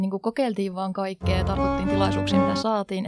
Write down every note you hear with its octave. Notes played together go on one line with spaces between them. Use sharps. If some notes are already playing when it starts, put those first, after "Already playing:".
C2 F2
C#4
G1 D4
G3 C#4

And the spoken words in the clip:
niinku kokeiltiin vaan kaikkea tartuttiin tilaisuuksiin, mitä saatiin.